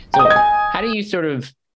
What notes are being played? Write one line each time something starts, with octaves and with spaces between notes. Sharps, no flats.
G5
D#6
D#5
G#6
G#5